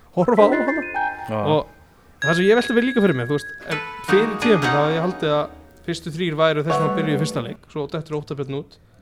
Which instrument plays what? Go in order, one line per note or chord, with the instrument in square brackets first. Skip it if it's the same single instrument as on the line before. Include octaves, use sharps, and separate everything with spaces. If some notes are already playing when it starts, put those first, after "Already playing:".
[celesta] E6
D4 G4 A4 C5 C6 B6
F4 D#5 F#6 A6 C7
G6 A6 C7
D#7
G5 G#5 A#5 G6
[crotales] G#6
[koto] A4 B4
G#3 A#3 D#4 F#4
D4 G#4 D#5
A#3 B3 C#4 D#4 F#5
[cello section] G3 A3 [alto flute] B4 [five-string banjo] C#5 E5 F#5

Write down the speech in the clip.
horfa á hana Já. og það sem ég velti við líka fyrir mér þú veist, fyrir tíðanbíl þá hafði ég haldið að fyrstu þrýr væru þeir sem að byrja í fyrsta leik svo dettur óttabjörn út